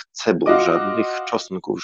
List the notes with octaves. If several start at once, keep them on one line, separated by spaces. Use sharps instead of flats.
F4 F#4 D#5 D6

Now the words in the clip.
cebul, żadnych czosnków,